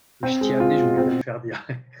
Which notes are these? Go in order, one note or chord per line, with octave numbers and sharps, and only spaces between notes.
C4
G#3
F4
B2
C4